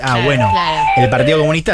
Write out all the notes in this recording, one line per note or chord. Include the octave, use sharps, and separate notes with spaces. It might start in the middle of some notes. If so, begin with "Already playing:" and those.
D#5
A5
C6
A#5
A5
G5
C5
D5
D#5